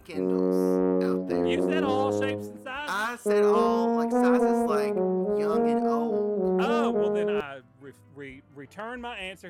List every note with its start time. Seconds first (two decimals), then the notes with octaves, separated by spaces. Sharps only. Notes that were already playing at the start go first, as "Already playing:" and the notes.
0.16 F#2
1.29 F2
1.56 F#2
1.85 G#2
3.26 G#3
3.55 A#3
4.11 B3
4.39 A#3
4.69 G#3
4.96 F#3
5.24 G#3
5.53 A#3
5.81 A#3
6.09 G#3
6.38 F#3
6.65 A#3
6.94 G#3